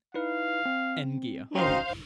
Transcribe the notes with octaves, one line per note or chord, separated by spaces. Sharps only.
D#4 E4 B4 F5
C4
C#4 D#4 F#4 C5 F5 G5